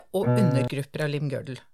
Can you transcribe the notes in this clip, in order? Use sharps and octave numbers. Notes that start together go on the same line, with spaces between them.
B2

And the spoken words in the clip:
og undergrupper av limgirdle.